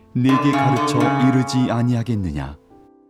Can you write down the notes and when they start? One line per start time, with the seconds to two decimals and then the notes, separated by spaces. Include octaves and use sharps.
0.29 D3
0.53 C#3
0.76 D3
1.00 C#3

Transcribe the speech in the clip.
내게 가르쳐 이르지 아니하겠느냐?